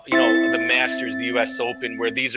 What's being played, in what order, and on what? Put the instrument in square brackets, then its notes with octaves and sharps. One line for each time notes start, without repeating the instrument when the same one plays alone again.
[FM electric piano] C4 E5 A6 [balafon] E4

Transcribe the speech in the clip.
you know, the Masters, the U.S. Open, where these